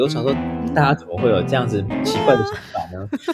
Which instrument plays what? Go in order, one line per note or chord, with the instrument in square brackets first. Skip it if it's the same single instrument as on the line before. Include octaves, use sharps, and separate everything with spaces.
[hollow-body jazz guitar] D#3
E2 E3 B3 C4
C3 F3 G3 A3 B3
D2 A3 C4 C#4 D#4
E3 A3 F4 G#4 A#4